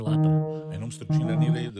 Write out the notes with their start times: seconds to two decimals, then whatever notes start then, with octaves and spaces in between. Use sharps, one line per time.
0.06 D#3
1.09 D#3
1.24 E3
1.36 D#3